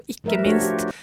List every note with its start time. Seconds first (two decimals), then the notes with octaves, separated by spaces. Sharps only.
0.24 F3 A3 A#4 B4 E5
0.45 A3 D4 F#4 G4 C#5
0.58 A3 F4 G4